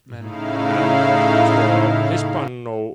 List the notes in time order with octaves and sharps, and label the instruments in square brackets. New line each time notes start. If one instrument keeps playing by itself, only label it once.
[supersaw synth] A2 C#3 D#4 E4 F5